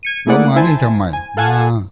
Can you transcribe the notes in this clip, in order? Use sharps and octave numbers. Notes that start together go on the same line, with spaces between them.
G#6 C#7 D#7
A3 A#3 E4 G#4 D5 F#5
E4 C5 G#5 A5
G#5
A4 F5 F#5 G#5 A5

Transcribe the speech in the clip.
เรามานี่ทำไมมา